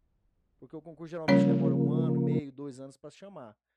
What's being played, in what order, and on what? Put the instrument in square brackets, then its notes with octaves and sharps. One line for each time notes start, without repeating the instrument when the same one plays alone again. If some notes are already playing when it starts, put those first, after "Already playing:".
[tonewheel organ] C#3 F3 A#3 [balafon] G3 C#4 C#5